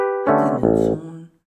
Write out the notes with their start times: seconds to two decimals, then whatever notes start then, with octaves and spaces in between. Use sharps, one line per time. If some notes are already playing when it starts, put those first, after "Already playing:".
Already playing: G4 B4
0.27 D3 A3 C#4
0.63 A1